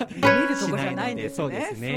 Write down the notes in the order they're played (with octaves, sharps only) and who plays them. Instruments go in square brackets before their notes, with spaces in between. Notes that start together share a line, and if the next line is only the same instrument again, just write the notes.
[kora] C#4 B4 C#5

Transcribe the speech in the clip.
見るとこじゃないんですね。そうで